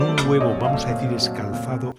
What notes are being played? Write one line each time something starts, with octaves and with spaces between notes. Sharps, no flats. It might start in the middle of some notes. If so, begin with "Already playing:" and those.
Already playing: F#3 C5 D5
A3
A#2
C4 C#5 D#5
F#3
D#5 F5
A3
A#2
C4
F#3
A3
A#2
C4